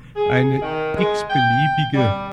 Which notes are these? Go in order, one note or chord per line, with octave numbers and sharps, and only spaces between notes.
G#4
D#3
G#3
G5
G3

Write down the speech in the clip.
eine x-beliebige